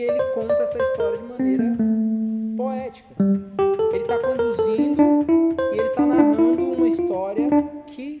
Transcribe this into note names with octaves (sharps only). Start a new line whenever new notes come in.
D5
C5
D5
C5
A#4
C4
A#3
A3
G3
G4
A4
A#4
A#4
C5
A#4
A4
D4
D4
E4
C5
C5
D4
E4
D4
E4
F4
E4
F4
D4
D4